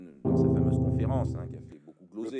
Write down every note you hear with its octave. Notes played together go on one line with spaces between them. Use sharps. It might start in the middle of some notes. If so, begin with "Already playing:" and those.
E2 A2 C3